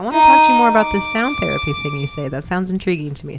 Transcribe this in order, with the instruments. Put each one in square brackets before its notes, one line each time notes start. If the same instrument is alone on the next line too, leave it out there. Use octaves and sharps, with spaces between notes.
[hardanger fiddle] D#4
D6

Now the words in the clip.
want to talk to you more about this sound therapy thing you say. That sounds intriguing to me.